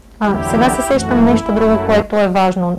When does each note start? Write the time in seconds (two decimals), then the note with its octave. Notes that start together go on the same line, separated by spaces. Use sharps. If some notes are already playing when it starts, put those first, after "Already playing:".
0.22 E2 D3 F#3 E4 G4
0.86 F#2 E3 A3 F#4
1.18 E4
1.51 F#2 F#3 A3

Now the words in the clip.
А, сега се сещам нещо друго, което е важно.